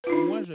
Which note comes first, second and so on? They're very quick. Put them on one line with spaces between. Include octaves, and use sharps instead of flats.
B4 F4 D#4 D4